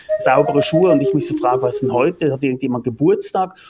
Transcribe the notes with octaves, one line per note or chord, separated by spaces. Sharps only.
D#5
C5
D#5
F5
D#5
D#5
D#5
G4
F4
D#4
F4
G4
G#4
G#4
G4
F4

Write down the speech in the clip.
saubere Schuhe und ich mich so frage, was ist denn heute? Hat irgendjemand Geburtstag?